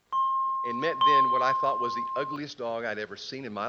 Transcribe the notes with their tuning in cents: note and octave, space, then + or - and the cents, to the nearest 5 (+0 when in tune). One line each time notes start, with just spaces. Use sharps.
C6 +30
C6 +20